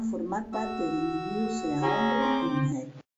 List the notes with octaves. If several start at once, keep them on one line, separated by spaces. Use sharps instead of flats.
F#4 E6
C#4 G#4 A#5
C4 C5 D6